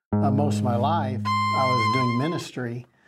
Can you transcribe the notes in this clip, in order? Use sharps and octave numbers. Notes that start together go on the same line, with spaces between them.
G#2
C6